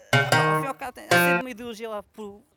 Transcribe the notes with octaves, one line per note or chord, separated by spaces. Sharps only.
C#3
D#3
F3